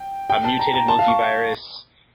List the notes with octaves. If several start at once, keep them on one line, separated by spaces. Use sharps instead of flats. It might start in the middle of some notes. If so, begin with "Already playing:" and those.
Already playing: G5
G5
A5
A#5
A#5
A5
F5
C#6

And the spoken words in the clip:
a mutated monkey virus.